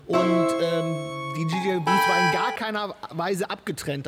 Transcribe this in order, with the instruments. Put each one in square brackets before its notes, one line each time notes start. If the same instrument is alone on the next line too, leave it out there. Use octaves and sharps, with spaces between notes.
[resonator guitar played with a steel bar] E4 C5 E5 [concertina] C#6
[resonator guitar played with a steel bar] G#5
[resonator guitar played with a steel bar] A4 [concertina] G5 G#5 B5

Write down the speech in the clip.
und ähm, die DJ-Booth war in gar keiner Weise abgetrennt.